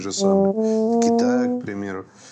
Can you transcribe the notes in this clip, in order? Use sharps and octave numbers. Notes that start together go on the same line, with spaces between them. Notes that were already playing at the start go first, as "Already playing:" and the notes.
G3
A3
A#3
B3